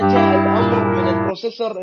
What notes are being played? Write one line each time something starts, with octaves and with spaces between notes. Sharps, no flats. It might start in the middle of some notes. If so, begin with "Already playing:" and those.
Already playing: G2 G4
E4
A#2
A#4
E4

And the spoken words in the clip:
جاء الأمر من ال processor